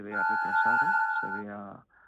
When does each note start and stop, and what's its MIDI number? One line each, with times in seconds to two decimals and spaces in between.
0.12 1.37 80
0.12 1.37 81
0.12 1.37 89
0.12 1.37 90